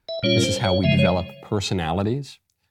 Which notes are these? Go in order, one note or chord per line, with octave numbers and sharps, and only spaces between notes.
E5
A#2 G3 C#4 F4 C#5
A#4
C5
C#5
C#3 F3 G#3 E5
C#5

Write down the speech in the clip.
This is how we develop personalities,